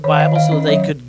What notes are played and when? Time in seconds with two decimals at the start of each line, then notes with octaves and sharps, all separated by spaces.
0.04 D#3 C#5
0.14 F5
0.20 D#3 D#5
0.36 D#3 F5
0.51 C#4 D#5
0.68 F#3 C#5